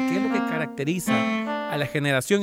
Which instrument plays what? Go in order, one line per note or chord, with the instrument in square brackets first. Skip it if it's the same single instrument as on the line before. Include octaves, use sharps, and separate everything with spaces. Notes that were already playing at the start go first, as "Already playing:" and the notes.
Already playing: [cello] C4
[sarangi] A#3
[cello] A3 [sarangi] C4
[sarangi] D4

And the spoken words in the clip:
¿Qué es lo que caracteriza a la generación?